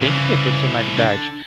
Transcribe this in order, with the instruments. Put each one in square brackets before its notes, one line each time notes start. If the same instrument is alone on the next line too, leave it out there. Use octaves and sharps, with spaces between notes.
[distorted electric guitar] C2 E3 [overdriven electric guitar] C#3
[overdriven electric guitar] D3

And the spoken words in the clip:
Tem que ter personalidade.